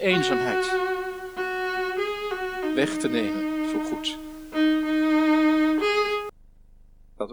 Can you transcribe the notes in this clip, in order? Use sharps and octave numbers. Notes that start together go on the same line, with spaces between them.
F#4
F#4
G#4
F#4
D#4
D#4
D#4
G#4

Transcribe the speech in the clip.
eenzaamheid weg te nemen voor goed. Dat